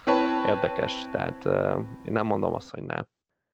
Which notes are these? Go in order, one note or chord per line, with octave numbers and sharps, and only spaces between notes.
C4 E4 B4 C#5 A5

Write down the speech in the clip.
érdekes, tehát én nem mondom azt, hogy nem.